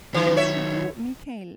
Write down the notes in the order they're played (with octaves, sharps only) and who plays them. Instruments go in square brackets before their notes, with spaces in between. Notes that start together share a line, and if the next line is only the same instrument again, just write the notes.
[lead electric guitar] D#3 F#3 [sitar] E3
[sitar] C#5 E5